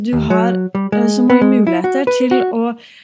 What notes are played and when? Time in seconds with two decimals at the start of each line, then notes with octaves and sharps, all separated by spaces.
0.13 D#2
0.30 F#3
0.75 G3
0.92 G#3
1.30 B3
1.41 G#3
1.67 E4
1.84 F#4
2.07 B4
2.31 F#4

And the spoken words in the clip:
Du har eh, så mange muligheter til å,